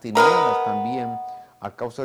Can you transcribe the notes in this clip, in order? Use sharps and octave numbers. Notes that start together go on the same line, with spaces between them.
G#3 B3 A#4 A#5